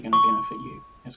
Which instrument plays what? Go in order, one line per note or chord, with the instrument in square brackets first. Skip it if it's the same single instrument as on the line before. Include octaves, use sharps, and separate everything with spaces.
[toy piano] C#6